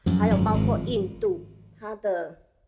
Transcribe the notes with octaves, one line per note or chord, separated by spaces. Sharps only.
F#2 F3
G#1
G#1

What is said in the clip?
还有包括印度，它的